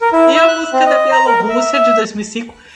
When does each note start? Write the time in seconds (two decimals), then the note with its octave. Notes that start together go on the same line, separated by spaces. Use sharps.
0.01 A#4
0.13 E4
0.35 E5
0.48 F#6
0.73 C4
0.86 D#5
1.12 A#5
1.27 A#4
1.49 E5
1.72 E5